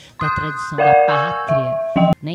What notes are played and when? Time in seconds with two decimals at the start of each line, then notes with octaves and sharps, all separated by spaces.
0.20 C6 D#6 F#6 G6
0.78 A#4 D5 F5 F#5 G6 G#6
1.08 G#5 C#6 E6 G6 G#6
1.49 E5
1.96 E3 F3 D#5 G5